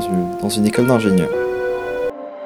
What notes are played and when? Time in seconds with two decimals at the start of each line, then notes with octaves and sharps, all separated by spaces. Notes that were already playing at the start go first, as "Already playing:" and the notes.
Already playing: F4
0.75 A#4
1.32 F#4 B4